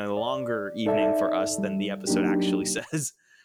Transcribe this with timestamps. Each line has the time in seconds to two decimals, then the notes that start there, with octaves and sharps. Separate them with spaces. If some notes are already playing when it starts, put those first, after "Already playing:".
0.17 D5
0.86 D#4 A4 D5 E5 A5
1.58 G3
2.07 F#3 A#3 D4 D#4 G4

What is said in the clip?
a longer evening for us than the episode actually says.